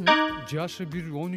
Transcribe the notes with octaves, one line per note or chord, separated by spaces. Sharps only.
D#4 A#5 D6 F#6 G#6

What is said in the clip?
жашы бир он